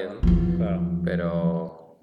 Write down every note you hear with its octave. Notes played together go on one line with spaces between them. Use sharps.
E2 F3